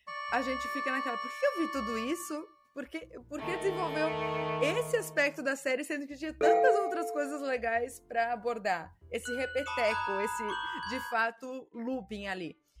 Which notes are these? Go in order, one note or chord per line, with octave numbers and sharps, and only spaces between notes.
D5 C#6
D#3 A3
A4 F5 G5
F#6 F#7
A5 B5 D6 D#6 C#7 E7
A#5 B5 D6 D#6 F#6 G#6
C#6 D6 G6 F#7
C6 G#6